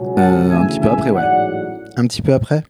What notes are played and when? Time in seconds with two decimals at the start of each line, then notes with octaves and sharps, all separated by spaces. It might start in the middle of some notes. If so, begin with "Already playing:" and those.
Already playing: C#2 B2 F#3 C#4
0.16 F#5 A5
0.50 D2 C#3 E3 A3 E5 G#5
0.81 E5 G#5
1.14 A1 G#2 F#3 D5 F#5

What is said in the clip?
Euh, un petit peu après, ouais. un petit peu après.